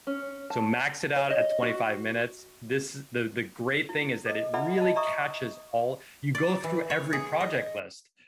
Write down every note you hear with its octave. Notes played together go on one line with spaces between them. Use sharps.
C#4
A5
C#5
D#5
F#4
E4
A4 D#5
E4 A4 D5 E5 F#5 B5
D#5 A5
D5 E5 A#5 C#6 D#6
D5
E3
C#5
G#4
D#5